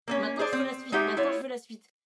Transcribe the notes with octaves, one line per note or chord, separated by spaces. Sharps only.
A#3 C4 C#4
G#4 C5 D5
C4
G#3 D#4 F#4 G4 E5
E4 F4 C#5